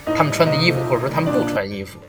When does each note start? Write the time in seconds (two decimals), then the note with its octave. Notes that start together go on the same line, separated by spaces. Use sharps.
0.07 A2 D#4 D#5
0.26 G3
0.46 C3 D#4 D#5
0.66 F3 A3
0.86 C3
1.07 D#3 G3
1.26 A#2 D4 D5